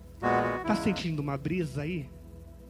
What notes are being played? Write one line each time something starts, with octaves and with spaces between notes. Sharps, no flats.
A#2 G#3 B3 F#4
F#4
E2 C#3 G#3 E4